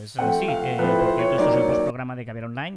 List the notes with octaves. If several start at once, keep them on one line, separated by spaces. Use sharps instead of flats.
F3 A3 C4 F#5
F5
F3 A3 C4 E4 B4
C5
C#5
F#3 A#3 D#4 D5
C#5
D5